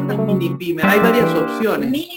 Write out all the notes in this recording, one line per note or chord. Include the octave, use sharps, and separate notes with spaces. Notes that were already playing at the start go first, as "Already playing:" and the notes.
Already playing: C#3 F#3 A#3
G#3
A3
G#3
G3 A#3 D4 G4 C5 E5
F#3
E3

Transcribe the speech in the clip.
Una mini pyme. Hay varias opciones.